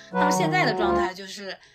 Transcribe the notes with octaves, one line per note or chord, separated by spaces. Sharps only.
F#3 B4
D#3
F#3
D2 F4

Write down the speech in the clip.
那么现在的状态就是，